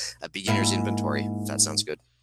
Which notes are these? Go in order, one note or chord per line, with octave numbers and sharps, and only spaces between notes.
G#2 A#3 E4